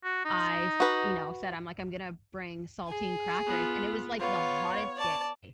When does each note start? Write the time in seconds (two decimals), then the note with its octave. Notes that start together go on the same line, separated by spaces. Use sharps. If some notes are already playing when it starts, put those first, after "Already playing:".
0.05 F#4
0.25 D#4
0.80 F#4 B4
2.88 G#4
3.47 B3 F4
4.20 B3 F4 C#5
4.97 D5 A5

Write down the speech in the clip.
I, you know, said I'm like I'm gonna bring saltine crackers, and it was like the hottest day